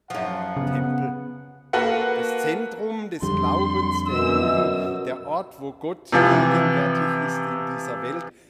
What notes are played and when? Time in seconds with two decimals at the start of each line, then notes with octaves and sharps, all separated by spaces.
0.10 F#2 F3 F#5
0.56 C#3 B3
1.73 A#3 F#4 A4 B4 F#5
3.22 F2 D3 G3 C6
4.08 F#2 B2 E6
6.12 C3 E3 F3